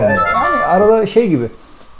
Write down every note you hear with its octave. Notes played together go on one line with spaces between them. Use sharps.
A5
E6
F5
C#6
D5